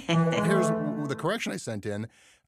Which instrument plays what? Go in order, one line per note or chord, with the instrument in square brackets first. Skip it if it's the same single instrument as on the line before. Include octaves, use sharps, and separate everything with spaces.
[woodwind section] E3
E3
G#3
A3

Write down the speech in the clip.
Here's the correction I sent in.